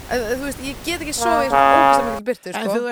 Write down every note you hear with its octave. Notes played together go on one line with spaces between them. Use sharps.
A#3
C#3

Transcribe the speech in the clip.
En, Þú veist, ég get ekki sofið í svona ógæslega mikil byrtu En sko þú